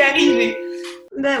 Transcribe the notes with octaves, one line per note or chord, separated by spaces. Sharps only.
D#4
F4
C5